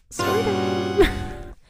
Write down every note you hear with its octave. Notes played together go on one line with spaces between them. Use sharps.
G2 A#2 G3 C#4 F4 G#4 F#5